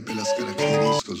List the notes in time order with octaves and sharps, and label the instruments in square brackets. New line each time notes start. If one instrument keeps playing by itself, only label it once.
[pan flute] A5
C#5
F#4
[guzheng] D3 G5 [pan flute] A#5
[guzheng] G#4
[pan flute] B5